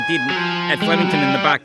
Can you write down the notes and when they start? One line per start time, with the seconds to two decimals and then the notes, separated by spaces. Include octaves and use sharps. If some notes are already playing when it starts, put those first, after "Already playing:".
Already playing: G#5
0.31 F#3
0.37 F3
0.82 G#3 G5
0.92 G3
1.03 F#3
1.12 G3